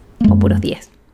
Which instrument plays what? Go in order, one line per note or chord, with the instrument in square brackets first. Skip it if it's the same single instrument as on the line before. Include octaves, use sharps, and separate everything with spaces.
[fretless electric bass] A#3
G#3
F#2